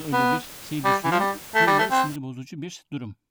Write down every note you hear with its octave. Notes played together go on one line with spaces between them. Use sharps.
B3
G3
E3
F3
G3
A3
G3
A3
C4